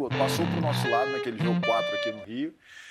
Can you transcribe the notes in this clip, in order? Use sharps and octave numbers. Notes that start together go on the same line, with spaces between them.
C3 A4
G#2 F3
B1
G#4
E3 F3
D5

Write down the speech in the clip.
o outro. Passou para o nosso lado naquele jogo 4 aqui no Rio.